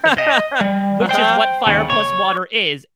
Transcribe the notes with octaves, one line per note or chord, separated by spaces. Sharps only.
D#5
G3
C5 G5
D#2 C#3
C#5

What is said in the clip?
the bat, which Uh-huh. is what Fire Plus Water is.